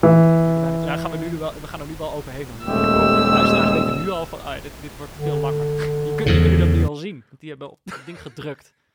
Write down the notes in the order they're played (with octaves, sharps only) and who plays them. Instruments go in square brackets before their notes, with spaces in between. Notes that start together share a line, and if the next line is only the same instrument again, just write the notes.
[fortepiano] E3
[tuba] D#1 [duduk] G#3 [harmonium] A3 G4 [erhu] E6
[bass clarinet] D3
[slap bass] E2 G#2 C#3